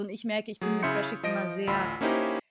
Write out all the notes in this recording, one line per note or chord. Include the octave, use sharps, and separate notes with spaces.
F#3 G#4
C#3 E4 E5 C6 G6 C#7
F3 D#5 A#6 D7
A1 D2 F4 B5 C6 E6
A#3 C#4 D#4 E4 G4 C5